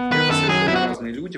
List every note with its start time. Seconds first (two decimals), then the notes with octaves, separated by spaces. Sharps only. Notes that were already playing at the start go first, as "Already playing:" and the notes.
Already playing: B3
0.12 D#3 B4
0.30 F#2 A4
0.49 F#3 G#4
0.68 B3 E4
0.76 F#4